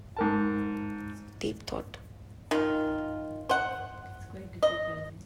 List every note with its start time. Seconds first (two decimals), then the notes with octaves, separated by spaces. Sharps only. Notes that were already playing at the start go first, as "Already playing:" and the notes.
0.16 G#2 A#4 A5
2.51 D#3 F4
3.49 C5 F#5
4.63 D#5